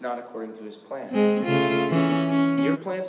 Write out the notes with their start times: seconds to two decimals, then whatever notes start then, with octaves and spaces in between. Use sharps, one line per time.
1.11 G#3 C4
1.43 C#3 A3 F4
1.90 E3 C#4
2.30 C#4